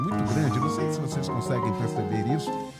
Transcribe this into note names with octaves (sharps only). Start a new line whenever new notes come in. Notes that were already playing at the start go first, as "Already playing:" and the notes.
Already playing: D6
G#2
G#2
G#2
D6
A#3 C#6
D#3
D#3
F#2
F#3 C6
F#3
C6
F#3 B5
D#3
G#3 F#5
F3 G5
G#3 F#5
C4 A5